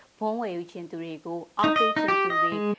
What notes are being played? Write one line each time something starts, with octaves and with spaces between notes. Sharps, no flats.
D#4
D#5
D#4
G4
D#5
G#3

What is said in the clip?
ဘုံဝယ်ယူခြင်းသူတွေကိုအားပေးခြင်းသူတွေ